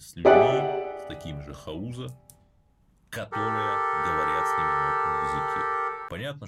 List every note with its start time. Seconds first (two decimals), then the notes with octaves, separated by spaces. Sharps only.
0.25 G4 G#4 D5 E5 F#5
3.32 G4 A4 A#4